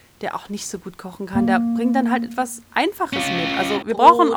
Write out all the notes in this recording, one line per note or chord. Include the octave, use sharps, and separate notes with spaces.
A#3
C#4 F4